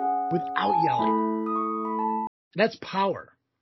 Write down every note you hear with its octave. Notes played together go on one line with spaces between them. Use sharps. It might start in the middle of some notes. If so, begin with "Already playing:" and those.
Already playing: C#4 G#4 F#5
G#5
A5
A3 E4 A4 B5
D#6
C#6
B5
A5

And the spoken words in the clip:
without yelling. That's power.